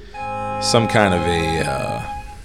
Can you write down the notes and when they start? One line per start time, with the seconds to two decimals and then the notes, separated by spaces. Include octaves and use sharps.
0.14 G#2 C4 G#5